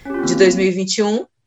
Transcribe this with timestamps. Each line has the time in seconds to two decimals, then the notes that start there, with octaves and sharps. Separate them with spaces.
0.05 C#4
0.10 G4
0.14 F4
0.19 C4
0.23 A#3